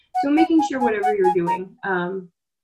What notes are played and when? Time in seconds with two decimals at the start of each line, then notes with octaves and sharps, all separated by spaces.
0.15 F#5
0.37 F#5
0.59 G#5
0.81 G#5
1.03 F#5
1.24 G#5
1.47 A#5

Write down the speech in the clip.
So making sure whatever you're doing um,